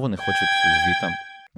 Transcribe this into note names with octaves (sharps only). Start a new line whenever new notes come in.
G5 G#6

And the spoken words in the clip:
вони хочуть звітам